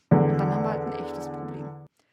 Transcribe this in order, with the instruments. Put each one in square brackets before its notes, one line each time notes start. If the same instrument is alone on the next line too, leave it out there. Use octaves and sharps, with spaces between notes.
[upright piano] E2 D3